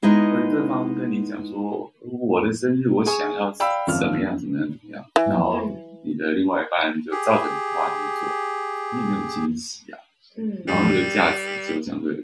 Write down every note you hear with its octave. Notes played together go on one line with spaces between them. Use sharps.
G#3 B3 D#4 E4 G#4
G#4 G#5 C#6
D5 F5 G5 B5 E6
G#1 F#2 F3 F6
E3
G4 G#4
G3